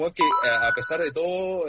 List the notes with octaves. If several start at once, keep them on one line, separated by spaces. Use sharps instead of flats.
B5
E6
F#6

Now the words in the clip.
weón que, eh, a pesar de todo,